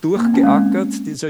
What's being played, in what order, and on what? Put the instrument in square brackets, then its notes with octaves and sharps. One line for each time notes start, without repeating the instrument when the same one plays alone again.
[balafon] A#3
C4
C#4
G#3
C4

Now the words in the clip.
durchgeackert, dieser